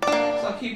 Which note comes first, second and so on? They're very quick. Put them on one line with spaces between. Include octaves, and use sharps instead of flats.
D5 D4 A#3